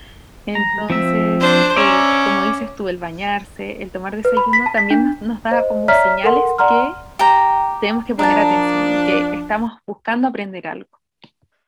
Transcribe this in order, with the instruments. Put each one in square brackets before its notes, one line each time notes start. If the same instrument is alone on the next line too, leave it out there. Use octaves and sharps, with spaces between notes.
[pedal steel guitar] A#5
F3 C4 E5
[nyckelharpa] D4 C5
[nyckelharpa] C#4 [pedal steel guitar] D5 E5 A#5
[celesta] B4
B5
B6
A5
B6
D4
C5 D#5
C#5 D5 E5 A#5 F6 B6
A4 A#4 F#5 C6
D5 F#5 A#5 C6 F6
[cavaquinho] G4 G5 A#5
[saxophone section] F3 D4 [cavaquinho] A#4 A5